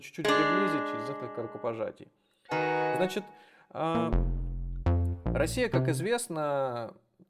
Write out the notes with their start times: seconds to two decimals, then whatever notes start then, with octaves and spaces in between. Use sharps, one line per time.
0.25 G#3 D4
2.51 D#3 D#4 F#4 B4 G#5
3.95 A#2
4.13 F1
4.86 F2
5.26 A#1
5.73 C3